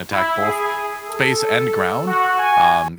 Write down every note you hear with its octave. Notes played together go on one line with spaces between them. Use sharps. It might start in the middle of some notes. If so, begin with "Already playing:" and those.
E4
G#4
A4
F#4
G#5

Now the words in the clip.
attack both space and ground um,